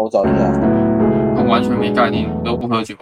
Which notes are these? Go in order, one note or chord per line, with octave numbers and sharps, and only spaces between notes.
C#2 C#3 F#3 A3 C#4
A2 F#3 B3 E4
C#2 B2 A3 E4 G#4
G#2 F#3 B3
B2 G#3 D4 G#4
E2 B2 F#3 A3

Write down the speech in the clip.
我找一下。那完全没概念，我都不喝酒。